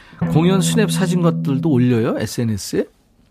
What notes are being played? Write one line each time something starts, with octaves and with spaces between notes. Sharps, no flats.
E3 F3 G#3 B3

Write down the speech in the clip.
공연 스냅 사진 것들도 올려요? SNS에?